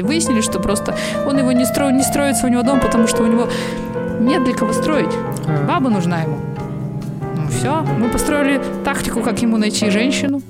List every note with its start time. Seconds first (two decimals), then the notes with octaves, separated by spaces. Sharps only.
0.03 G2 E3 A3 B4
0.26 C5
0.47 D5
0.68 G2 E3 A3 D5
0.91 D#5
1.13 D5
1.34 G2 E3 A3 D#5
1.56 E5
1.78 F#5
1.99 G2 E3 A3 F5
2.31 F5
2.65 F3 A3 C4 E5
2.74 C#5
2.81 C5
2.97 B4
3.13 A#4
3.29 F3 A3 C4
3.95 F3 A3 C4 B4
4.27 C5
4.60 F3 A3 C4 C5
4.76 B4
4.93 A4
5.08 A#4
5.25 D2 C3 D#3 G3 G#4
5.47 G4
5.90 D2 C3 D#3 G3 G#4
6.23 A#4
6.56 D2 C3 D#3 G3 G#4
7.21 D2 C3 D#3 G3 G4
7.54 F#4
7.86 G3 C4 F4 G#4 A#4 C#5
8.03 A4
8.19 B4
8.35 D5
8.51 G3 C4 F4 A#4 C#5
9.16 G3 C4 F4 A#4 C#5
9.82 G3 C4 F4 A#4 C#5 D#5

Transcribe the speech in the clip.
И выяснили, что просто он его не, строит, не строится у него дом, потому что у него нет для кого строить. А. Баба нужна ему. Ну все, mm-hmm. мы построили тактику, как ему найти женщину.